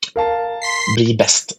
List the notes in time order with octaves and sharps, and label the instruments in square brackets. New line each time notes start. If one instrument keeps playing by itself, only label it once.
[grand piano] A#4 F5 A5
[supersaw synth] C6 B6 C7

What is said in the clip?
blir best.